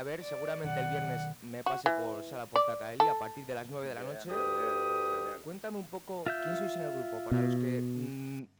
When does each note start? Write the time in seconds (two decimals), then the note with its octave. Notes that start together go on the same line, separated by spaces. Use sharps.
0.21 D5
0.64 B2 D#3 D5 F#5
1.66 F#4
1.86 E3
2.56 D5
3.00 A4
4.30 D2 G4 B4 D#6
6.26 F4 E5 G6
7.31 B2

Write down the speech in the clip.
a ver, seguramente el viernes me pase por Sala Portacaeli a partir de las 9 de la noche. Bien, bien, genial. Cuéntame un poco quién sois en el grupo, para los que, mm,